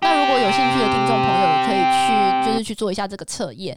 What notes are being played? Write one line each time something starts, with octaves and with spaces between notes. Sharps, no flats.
C4 G4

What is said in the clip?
那如果有兴趣的听众朋友，也可以去就是去做一下这个测验。